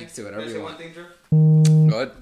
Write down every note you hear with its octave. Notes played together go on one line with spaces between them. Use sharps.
D#3